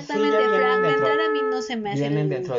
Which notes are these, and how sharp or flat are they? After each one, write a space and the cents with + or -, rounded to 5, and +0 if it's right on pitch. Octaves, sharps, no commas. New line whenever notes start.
A4 -30